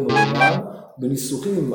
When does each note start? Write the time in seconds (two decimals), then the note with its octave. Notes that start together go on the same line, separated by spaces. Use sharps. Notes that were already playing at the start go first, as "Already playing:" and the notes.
0.09 C3
0.16 C#3 G#5
0.34 C#3
0.41 G5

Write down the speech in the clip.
מרומם, בניסוחים